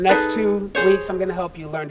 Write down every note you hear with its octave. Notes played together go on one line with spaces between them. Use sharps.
D#4 G#4 A4 B4
G#4 C5 C#5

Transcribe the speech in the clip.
next two weeks, I'm going to help you learn